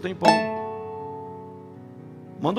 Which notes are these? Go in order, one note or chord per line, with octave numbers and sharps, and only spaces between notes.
A3 A5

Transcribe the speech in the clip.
têm pão. Manda